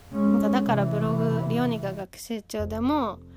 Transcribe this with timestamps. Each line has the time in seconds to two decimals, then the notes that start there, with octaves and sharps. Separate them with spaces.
0.11 G#3 C#4
0.65 C3 E3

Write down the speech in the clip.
なんかだからブログリオニカ学習帳でも